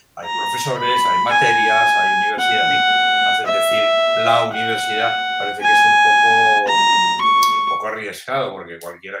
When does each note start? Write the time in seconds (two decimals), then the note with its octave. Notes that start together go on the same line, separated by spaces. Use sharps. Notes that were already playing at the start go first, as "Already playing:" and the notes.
0.25 A#5
0.78 B5
1.32 G#5
2.39 F#5
3.46 E5
4.53 F#5
5.61 G#5
6.68 A#5
7.21 C#6